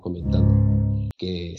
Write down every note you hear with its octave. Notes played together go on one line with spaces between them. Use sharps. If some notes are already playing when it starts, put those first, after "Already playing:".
C#2 G#2